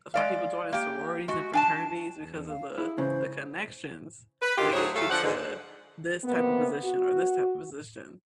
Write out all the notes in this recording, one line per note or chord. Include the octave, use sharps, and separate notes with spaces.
G#3 D5 F5
A#3 G4
G#3 F#4
D4 G#5 A5
F5
E4 G#4
G#2 C#3 E3 C5
B4
F#2 D3 D#3 F4 G4
D2 F#3 E4 G#4 C5 C#5
E2 F#3 A3 A4 F5
D3 F3 C5 D5 F#5
G#2 D3
C3 A#3 B3
F#4